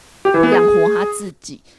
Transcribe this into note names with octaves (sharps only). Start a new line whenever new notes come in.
G4
E3
B3
G#4